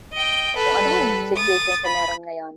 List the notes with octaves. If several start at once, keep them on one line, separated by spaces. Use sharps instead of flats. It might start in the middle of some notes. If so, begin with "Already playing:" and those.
D#5 G5
A4 B4
D#6 A6
B5